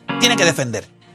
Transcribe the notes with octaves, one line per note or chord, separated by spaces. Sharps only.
C#3 F#3 A#3 C#4 B4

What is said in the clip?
tiene que defender.